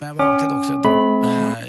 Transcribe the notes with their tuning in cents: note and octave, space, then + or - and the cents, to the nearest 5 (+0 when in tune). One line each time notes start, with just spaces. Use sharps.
C#4 +15 G5 -20 D6 +40
A3 -45 C4 +0 B5 +0